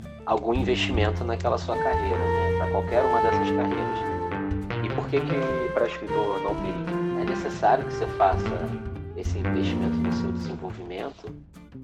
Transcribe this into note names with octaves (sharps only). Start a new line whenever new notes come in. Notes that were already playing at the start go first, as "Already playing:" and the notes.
Already playing: A2
G2
F2
F2 A4
E2
F2 A#4
F2 A4
G2
A#2 A4
A2
G2
F2
G2
G2
A#2
C3
C3
D3
E3 C5
F3
F3
D3 A#4
D3 E4
G3
F3
E3
F3 F4
G3
F3
E3
D3 G4
C3
A#2
E2
F2
G2
A2
A#2
A2
F2
F2
G2
F2 A#3
E2
F2
E2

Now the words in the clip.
algum investimento naquela sua carreira, né, para qualquer uma dessas carreiras. E por que que para escritor não teria? É necessário que você faça esse investimento no seu desenvolvimento